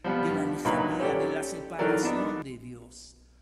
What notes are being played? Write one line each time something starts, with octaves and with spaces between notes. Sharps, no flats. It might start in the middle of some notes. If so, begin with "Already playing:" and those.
F3 G3 B3
G2
C2 A#2 F#3 D#4 B4 B5
C#4 G4 A4 D5
D#3 E3 F#3 A4 A#4 D5
B3 D4 D#4